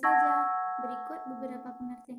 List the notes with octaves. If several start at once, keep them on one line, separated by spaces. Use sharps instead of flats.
F#5 A5 C#6 E6 G#6 A#6